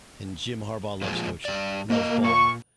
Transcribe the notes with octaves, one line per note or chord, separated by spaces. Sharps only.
A#2 F3 G#3
G2 D5
A#2 A#3 D#5
A#2 C#6